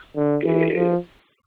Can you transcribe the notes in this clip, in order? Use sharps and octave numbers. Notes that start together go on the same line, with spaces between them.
D3
E3
F3